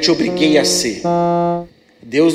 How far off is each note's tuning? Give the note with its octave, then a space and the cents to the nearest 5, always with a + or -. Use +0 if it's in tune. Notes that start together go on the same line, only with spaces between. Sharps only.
F3 +40
F3 -25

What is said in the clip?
te obriguei a ser. Deus